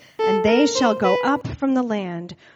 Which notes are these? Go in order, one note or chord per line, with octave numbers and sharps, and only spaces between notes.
A4
A#4
C5
B4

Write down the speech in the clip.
and they shall go up from the land,